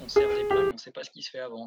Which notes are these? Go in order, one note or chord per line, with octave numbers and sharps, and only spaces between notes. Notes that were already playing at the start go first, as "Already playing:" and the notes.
G#4
G4